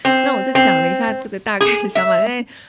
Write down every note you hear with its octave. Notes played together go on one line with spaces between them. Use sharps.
C4
C4
G#4
E5